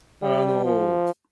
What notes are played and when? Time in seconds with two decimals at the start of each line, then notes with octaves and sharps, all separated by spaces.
0.22 G3
0.65 F3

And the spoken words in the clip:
あの、